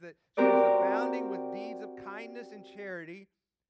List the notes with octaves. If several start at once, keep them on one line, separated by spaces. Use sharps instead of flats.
C4 F#4 G4 A#4 C5 D5